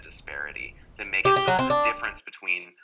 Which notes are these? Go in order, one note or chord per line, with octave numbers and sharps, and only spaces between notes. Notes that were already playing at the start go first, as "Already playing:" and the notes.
G4
G4
F#3
C4
D4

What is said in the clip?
disparity, to make it so that the difference between